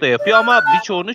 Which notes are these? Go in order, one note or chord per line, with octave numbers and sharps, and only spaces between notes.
D5
F6
F#6
A5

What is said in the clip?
da yapıyor ama birçoğunu